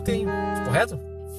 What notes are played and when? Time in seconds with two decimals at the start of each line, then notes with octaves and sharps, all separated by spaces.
0.08 G3
0.26 D#4 G#4 G#5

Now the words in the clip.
tenho. correto?